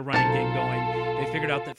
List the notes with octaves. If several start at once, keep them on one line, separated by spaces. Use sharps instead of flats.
B1 F4 A4 A#4 C5 A5 A6 C#7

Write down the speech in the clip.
running game going. They figured out that